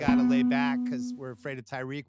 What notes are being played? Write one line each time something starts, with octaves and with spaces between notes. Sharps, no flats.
B3